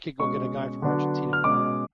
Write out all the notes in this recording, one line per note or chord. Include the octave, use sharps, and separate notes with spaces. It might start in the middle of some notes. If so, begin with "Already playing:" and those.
B2 G#3 C#4 C#6
D3 F#3 B3 D4
F6
B2 G#3 C#4 D6